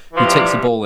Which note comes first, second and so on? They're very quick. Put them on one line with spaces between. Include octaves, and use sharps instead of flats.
E3 F3 C3 G3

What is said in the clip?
who takes the ball